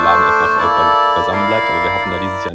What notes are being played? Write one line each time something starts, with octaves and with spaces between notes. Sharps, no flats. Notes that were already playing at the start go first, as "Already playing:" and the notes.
Already playing: A3 D4 A4 C5
A#3 E4 A4 D5
E4 A#4 D5 F5
E4 A#4 D5